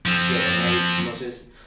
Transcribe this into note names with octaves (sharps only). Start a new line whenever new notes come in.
F3 C4